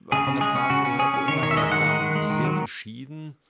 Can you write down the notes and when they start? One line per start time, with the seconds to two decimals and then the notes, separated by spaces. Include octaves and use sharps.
0.12 C#3 G#4
0.27 C#3
0.41 G#3 G#4
0.56 C#4
0.70 C#3 F#4
0.85 C#4
0.99 C#4 G#4
1.14 C#4
1.28 D#3 C#5
1.43 D#3 C#5
1.51 E5
1.57 G#3 D#5
1.72 D#3 F#5
1.86 G#3
2.01 D#3
2.16 G#3
2.30 D#3
2.44 F#3